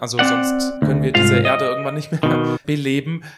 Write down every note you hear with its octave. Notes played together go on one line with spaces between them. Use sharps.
C4 D5 F#5
D2
C2 G#2 F4 F5
D#5
B2 D#3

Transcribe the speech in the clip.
Also sonst können wir diese Erde irgendwann nicht mehr beleben.